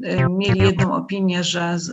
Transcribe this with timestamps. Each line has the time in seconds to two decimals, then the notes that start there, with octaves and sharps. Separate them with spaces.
0.18 C3
0.49 A#2
0.60 G2
0.64 G#2
0.79 C3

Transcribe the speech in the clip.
mieli jedną opinię, że